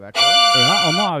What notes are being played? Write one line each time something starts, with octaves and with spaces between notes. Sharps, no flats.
F5 D6 F#6